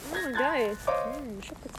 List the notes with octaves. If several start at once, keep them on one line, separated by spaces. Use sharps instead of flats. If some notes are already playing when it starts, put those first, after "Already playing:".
G#6 A#6
A5 C6 F#6 G#6 A6
C5 C#5 D#5 F5 C6 D6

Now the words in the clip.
Oh, geil. Hm.